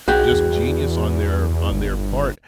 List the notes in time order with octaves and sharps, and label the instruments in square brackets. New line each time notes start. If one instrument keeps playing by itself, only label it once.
[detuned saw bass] B1 [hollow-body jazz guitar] F#4 G#4 G5
[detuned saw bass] E2
G1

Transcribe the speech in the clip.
just genius on their on their part.